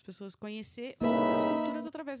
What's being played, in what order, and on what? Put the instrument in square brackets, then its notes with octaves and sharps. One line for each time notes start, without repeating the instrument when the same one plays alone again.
[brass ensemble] C2 A2 C#3 [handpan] A#3 B4 [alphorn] D#4 [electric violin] E5 B5